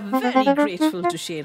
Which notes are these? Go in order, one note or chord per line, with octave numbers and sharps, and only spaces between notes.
C4
B3
C4
C#4
D4
D#4
F4